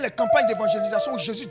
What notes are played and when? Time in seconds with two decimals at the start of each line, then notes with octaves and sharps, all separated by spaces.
0.18 E5
0.30 F5
0.42 E5
0.95 D5